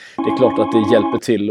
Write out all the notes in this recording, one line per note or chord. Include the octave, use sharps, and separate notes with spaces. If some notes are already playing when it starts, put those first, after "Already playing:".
C#4 E4 G#5 C6 C#6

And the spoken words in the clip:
det är klart att det hjälper till